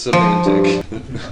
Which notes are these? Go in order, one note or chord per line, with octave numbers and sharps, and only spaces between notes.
F3
G2